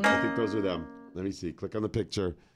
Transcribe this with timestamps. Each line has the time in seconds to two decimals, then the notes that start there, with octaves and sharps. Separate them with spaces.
0.04 A#3 C#4 D#5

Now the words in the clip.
one? I think those are them. Let me see. Click on the picture.